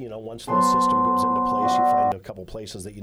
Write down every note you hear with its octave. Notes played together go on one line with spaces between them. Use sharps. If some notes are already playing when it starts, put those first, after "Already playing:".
F#3 B3 C5 A5
F#4 D5 E5